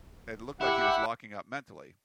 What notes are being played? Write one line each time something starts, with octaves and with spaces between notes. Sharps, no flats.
E4 G4 F#5